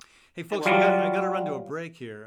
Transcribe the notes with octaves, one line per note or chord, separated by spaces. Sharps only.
F#3 G3 F4